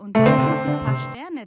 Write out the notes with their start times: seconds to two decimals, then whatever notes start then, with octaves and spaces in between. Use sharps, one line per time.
0.15 C3 A3
0.26 D3 C4
0.38 C3
0.46 D3
0.67 D3
0.87 C3